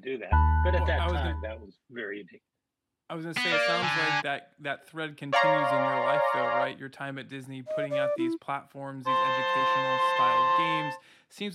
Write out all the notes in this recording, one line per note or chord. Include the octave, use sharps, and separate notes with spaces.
D#2 A5 B5 F#6
B3
A#3 D5
D3 G#5
C#5 D5 F5 G#5 A#5 C6
D#5
D5
E4
C5 A5 C6